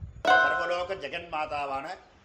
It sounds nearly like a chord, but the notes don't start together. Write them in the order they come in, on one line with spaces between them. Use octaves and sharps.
E5 F#5 C5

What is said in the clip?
சர்வலோக ஜெகன் மாதாவான